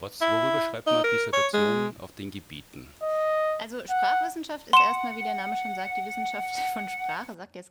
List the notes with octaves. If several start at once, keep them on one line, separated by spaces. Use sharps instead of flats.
E4
D#4
A#4
C#5
G#3
D#5
F#5
F#5 C6 E7